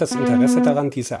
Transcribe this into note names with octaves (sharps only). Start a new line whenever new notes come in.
B3